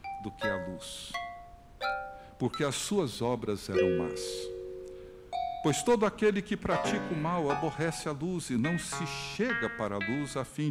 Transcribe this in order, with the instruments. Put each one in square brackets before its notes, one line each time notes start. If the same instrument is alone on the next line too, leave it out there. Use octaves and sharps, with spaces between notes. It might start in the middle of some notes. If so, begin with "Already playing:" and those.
[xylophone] G5
C#5 A#5 E6 G#6 B6
F5 C#6 B6
C5 D5 G5 E6 F6 D#7
E6
[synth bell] F#4 A#4 C5
F5 F#5
[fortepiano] C#5 D#5 F5 A5 B5 D6
C#3 G3 B3 D4
F#5 G#5 A5 D6 D#6 F#6
[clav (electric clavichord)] D#4
C#3
A#3
E4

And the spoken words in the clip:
do que a luz, porque as suas obras eram más. Pois todo aquele que pratica o mal aborrece a luz e não se chega para a luz a fim